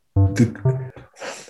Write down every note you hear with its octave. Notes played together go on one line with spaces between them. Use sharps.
G2
C3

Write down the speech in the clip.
the